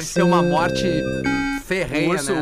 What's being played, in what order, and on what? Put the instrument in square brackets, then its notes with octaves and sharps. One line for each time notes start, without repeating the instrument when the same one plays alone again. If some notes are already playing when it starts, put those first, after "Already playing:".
[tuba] F3 [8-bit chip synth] C5
[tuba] C2
[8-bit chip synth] C#4 G6 C#7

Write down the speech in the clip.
urso. ser uma morte ferrenha, O urso, né?